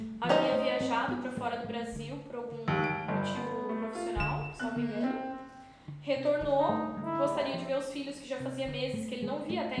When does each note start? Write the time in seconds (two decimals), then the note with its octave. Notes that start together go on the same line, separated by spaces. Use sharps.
0.29 C#4 D#4 C5 D#5
2.68 D#2
2.84 D7
3.08 G1
3.37 B3
3.69 A3
3.95 F4
4.20 E7
4.60 F#6
5.04 C4
6.58 D#4
7.03 E4
7.34 C3